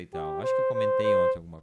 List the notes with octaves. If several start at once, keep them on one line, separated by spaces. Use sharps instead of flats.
G4
C5
C5
C5